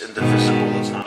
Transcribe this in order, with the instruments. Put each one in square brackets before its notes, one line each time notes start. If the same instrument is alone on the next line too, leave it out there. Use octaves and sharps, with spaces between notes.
[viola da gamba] G#2 B2 D#3